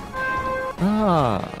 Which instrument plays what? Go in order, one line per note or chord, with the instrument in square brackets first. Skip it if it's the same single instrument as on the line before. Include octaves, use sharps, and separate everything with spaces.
[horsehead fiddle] C5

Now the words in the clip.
啊？